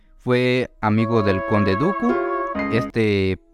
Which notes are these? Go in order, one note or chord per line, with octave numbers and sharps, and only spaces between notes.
E4 C#5
F4 G4
C#2 D#5 C7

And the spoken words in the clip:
fue amigo del conde Dooku, este,